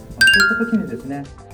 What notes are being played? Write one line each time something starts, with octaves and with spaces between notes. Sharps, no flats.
G6
F7
G#6
F6